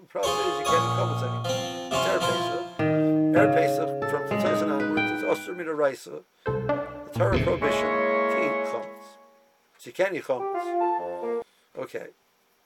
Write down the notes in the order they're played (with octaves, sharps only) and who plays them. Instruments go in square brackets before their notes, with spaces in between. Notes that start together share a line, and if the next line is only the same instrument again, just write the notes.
[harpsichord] F4 G#4 C5 C#5
A#1 C#4 C#5 D#6
F3 C4
C3 F3 C#4 F4
F3 E4 F4 C5
[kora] D#3
C#3
A4
G#3
D#4
B4
G5
[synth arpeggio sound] C2 A4 C5
D4
A#2
[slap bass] D#2 A2 C3
[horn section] G#3 A#3 E4 C#5
[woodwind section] G4
F4
A5
F2
A#3